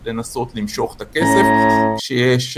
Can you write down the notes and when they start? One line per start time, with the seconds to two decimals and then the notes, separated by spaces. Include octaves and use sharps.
1.21 A2 C#4 A#5